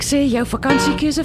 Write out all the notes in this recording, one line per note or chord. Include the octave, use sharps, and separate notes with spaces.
F#3 D4 A#4